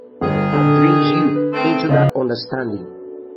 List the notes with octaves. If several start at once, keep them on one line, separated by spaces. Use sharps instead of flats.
G1 D#3 G#4
D3
D#3 A3 C4
C#3 F3 D#5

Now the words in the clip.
that brings you into that understanding.